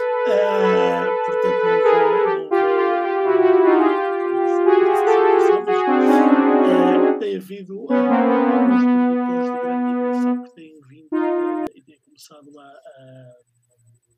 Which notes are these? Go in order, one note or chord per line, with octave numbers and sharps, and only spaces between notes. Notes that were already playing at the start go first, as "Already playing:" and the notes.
Already playing: A4 B4
A4 B4
B4
A4 B4
G#4 A#4
G4 A4
F4 G4
F4 G4
F4 G4
G4
E4 F#4
E4 F#4
E4
D#4 F4
G#4
F4 G4
F#4 G#4
G4 A4
F#4 G#4
F#4 G#4
C4 D4
C#4 D#4
C4 D4
B3 C#4
A#3 C4
B3
A#3
B3
B3
D#4 F4